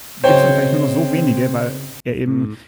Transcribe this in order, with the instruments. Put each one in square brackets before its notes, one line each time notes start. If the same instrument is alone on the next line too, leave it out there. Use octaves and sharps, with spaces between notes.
[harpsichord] C#3 F#3 D#4 [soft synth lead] C4 [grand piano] C5 C#5 G5